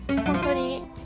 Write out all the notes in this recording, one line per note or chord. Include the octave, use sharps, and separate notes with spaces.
C#4
A3
F#3
F3
F4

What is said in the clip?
本当に